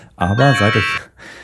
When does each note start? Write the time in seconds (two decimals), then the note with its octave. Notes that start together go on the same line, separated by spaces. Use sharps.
0.21 G6
0.38 C#6 F6 G6 G#6 A#6 F#7
0.54 E6 G6 A6 C#7 D7 F#7
0.72 F6 B6 D7 E7 F7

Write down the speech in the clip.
aber seid euch